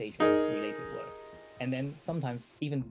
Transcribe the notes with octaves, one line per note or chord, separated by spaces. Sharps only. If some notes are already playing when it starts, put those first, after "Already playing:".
D#4 G#4 A#4